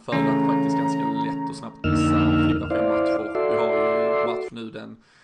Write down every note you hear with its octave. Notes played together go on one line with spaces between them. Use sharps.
C#3 E3 A3 C#4 A#5
F2 D3 A#3 D#4 E6 F6
E4 C5 D5 F5
F#4 A4 D5 E5 C6